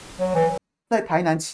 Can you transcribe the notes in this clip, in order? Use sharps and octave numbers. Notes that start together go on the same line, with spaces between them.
F#3
E3